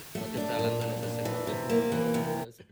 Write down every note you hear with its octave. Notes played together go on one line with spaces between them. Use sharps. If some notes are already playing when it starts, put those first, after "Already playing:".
A3
D4
A#2
A#2
D4
E3
C3
A#3
E3
C3